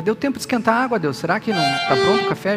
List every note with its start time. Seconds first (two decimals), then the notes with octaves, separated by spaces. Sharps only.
1.51 F5 G5
1.88 G4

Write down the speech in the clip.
deu tempo de esquentar a água, Deus. Será que não está pronto o café